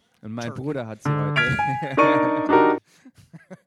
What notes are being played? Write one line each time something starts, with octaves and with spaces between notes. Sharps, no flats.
D3
F6 G#6 B6 D7 F7
G#5
D4 D#4 A#4 D5 C#6 D#7
D4 D#4 F#4 G4 A#4